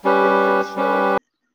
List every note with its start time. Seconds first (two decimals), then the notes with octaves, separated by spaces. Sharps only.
0.04 G3 C#4 G4 B4
0.76 G3 C#4 G4 B4